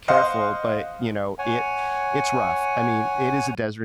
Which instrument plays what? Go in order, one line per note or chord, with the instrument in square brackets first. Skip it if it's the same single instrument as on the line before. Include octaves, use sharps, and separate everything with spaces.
[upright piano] C5 D#5 F5 F#5 C6
[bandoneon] C#5 F#5 G#5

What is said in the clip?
careful. But you know, it it's rough. I mean, it is a desert